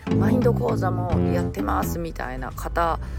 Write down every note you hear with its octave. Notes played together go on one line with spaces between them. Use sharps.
G#1 F2
C2
A1
A#1 F2
D4
E2